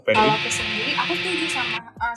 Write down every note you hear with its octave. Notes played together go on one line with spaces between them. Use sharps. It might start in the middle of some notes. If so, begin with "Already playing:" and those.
F3 F#3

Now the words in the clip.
kalau aku gimana? sendiri aku setuju sama uh,